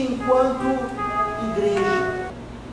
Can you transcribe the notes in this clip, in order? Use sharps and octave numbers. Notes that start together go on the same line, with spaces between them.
G#4
G4
G#4
F#4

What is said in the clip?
enquanto igreja.